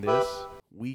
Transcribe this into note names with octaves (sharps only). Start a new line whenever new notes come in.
G4 B4 E5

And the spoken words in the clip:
this, we